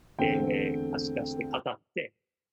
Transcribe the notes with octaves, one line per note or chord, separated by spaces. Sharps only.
E2 D3 A3 C4 G5